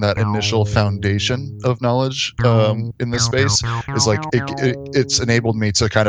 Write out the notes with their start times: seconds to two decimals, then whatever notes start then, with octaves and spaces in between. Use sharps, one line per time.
0.17 G#2
2.39 A#2
3.14 A#2
3.38 G#2
3.63 A#2
3.88 C#3
4.12 D#3
4.37 C#3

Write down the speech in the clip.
that initial foundation of knowledge um, in this space is like it, it, it's enabled me to kind